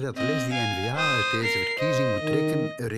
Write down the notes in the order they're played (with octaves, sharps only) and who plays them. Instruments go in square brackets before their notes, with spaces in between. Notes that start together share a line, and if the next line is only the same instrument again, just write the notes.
[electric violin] C4 D#5
F5 G#5
C5 D#6
A#4 C7
[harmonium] C5 [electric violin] D#5
[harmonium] D#3